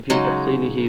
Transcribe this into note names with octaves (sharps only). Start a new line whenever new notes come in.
C#3 F#3 G#3 D#4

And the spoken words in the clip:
في تحصيله